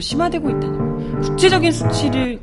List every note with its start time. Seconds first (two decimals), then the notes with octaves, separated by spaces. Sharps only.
0.12 D#2
0.45 D3 G3
0.80 D#2
1.13 D3 G3
1.47 A#1
1.81 G#2 E3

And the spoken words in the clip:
심화되고 있다는 것. 구체적인 수치를